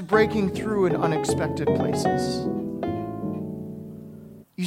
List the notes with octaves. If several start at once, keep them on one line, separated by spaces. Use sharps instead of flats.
F1 D#2 D#3 G#4
C2 B2 F#3 A#3
C#3 E3 G3 C4 D#4 A4
G#4
G#4
F1 F2 C#3 E3 A4
G1 F#2 D3 G3 A#4
A4
G#4
D#2 C#3 F#3 B3 F#4
G#2 E3 G3 B3
A1 G#2 E3 G#3 C#4 F4
G2 D#3 F#3 A3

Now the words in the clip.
breaking through in unexpected places. You